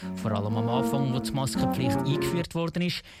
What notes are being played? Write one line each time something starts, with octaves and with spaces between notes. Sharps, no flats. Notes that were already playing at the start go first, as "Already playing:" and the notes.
Already playing: F#2
A3
A#3
A2
A2
F#2 C4
A2
C#4
C3
F4
C#3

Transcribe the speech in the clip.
Vor allem am Anfang, wo die Maskenpflicht eingeführt worden ist,